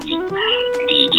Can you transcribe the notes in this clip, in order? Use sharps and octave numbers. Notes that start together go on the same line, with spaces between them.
E4
F#4
G4
A4
B4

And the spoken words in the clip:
di, di, di